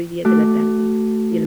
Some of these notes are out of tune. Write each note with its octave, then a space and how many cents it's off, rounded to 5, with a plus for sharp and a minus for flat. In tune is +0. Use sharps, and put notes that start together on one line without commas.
A3 +0 F#4 +20 D6 +0